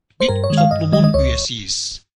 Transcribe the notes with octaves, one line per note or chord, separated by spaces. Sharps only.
C5
G2 A#4
C#5
D#3 G#3
F5
G2 D#5
D#3 G#3 D#5
D#5
C#2 C#5